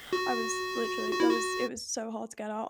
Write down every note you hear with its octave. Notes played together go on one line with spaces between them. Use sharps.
F#4
F#4
E4
F#4